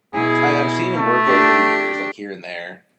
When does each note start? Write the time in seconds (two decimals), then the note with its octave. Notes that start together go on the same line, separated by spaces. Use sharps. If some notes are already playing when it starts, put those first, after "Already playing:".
0.14 B2 E4 G#4
0.96 A3
1.26 D4 G4